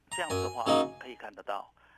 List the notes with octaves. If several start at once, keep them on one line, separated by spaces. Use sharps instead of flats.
A#5
F#2 G#5
C#3 F#3 A#3 D#4